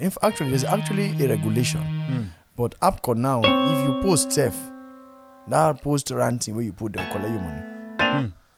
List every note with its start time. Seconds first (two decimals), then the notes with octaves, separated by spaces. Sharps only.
0.24 A#4
0.52 D#3
3.44 C4 C#5 C#7 E7
6.98 A3 B3 G#5 A5 C#6 E7
7.99 A#3 C4 D4 C5 A6 D#7 F7